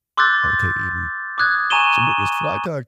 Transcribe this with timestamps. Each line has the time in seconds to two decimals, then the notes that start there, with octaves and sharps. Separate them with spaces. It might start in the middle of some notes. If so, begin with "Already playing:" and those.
0.17 C6 D6 E6 F#6 G6 A6
1.38 D6 D#6 F#6 G#6
1.70 G#5 A#5 C#6 D#7 E7 G7